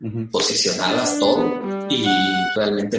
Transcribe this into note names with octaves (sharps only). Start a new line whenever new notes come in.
D4
B3
G3
F#5